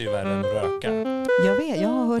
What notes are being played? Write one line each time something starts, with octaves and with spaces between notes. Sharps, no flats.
C5
G3
C5
G4
A3
C4
B4
D#4